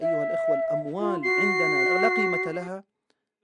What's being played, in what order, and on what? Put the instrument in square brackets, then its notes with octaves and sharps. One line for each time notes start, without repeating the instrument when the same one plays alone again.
[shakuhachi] E5
F4
[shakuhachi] F#4 [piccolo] C7